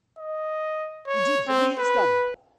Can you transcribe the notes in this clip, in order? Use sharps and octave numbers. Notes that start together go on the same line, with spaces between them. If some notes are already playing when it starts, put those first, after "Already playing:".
D#5
C#5
C4
B4